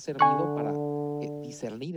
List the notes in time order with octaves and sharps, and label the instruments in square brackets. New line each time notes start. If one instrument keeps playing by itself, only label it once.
[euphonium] D3 [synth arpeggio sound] G#5 C#6 F#6